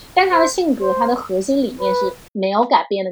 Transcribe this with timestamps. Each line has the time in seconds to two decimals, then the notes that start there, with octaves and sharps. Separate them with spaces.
0.33 C5
0.81 C5
1.80 B4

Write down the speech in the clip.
但他的性格，他的核心理念是没有改变的。